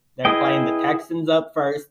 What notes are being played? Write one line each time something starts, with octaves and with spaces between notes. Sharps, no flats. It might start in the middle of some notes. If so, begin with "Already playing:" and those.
E4 G#4 B4 D#5 G5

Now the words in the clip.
They're playing the Texans up first.